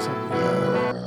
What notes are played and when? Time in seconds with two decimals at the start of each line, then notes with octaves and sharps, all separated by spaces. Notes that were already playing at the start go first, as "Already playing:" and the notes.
Already playing: A2 F#3 B3 E4 A4
0.31 A2 F#3 B3 E4 B4
0.73 B2 A3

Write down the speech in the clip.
sabe?